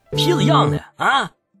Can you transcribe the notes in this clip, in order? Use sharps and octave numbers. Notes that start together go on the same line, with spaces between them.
D3 A4 B4
D3